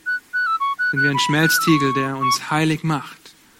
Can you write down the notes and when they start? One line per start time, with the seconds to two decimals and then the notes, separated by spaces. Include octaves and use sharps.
0.06 F#6
0.33 F#6
0.46 E6
0.60 C#6
0.79 F#6
0.96 F#6
1.14 B5
1.42 F#6
1.58 E6
1.68 C#6
2.21 C#6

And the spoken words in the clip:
sind wie ein Schmelztiegel, der uns heilig macht.